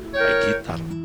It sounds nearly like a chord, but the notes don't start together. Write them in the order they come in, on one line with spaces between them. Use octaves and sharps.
C#5 G5 A#4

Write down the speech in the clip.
pakai gitar,